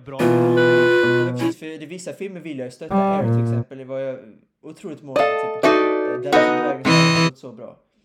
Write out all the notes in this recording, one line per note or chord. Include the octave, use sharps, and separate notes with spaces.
B2 E3 A#3 F4
B4
B2
C#4 E4
G3
A#2
A4 D5 D#5 F5
D#4 F#4 A4 B4 D5 E5
B3 D#4 F#4 A4 D#5
C3 E3 C4 D#5